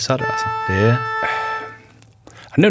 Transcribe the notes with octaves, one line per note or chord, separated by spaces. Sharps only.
A4 A5